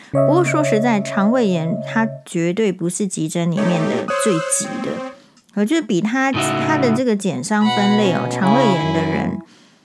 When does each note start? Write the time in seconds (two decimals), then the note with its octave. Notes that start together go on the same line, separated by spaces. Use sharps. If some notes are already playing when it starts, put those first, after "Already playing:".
0.14 C#3 C#5 D#5 E5
3.57 A3 D#4 G4 C#5
4.08 C5 C#5 D#6 E6 F#6
4.64 C4
6.34 A2 C#3 D#4 F#4 E5
7.61 B2 F#5 B5
8.03 C#4
8.42 C#3 E4 G#5
8.83 F#2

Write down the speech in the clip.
不过说实在，肠胃炎它绝对不是急诊里面的最急的，我觉得比它它的这个减伤分类哦，肠胃炎的人，